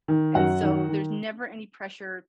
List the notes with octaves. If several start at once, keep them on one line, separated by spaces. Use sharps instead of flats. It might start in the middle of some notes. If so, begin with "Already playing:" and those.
D#3
F#2 F#4 F#5
D#3
D#3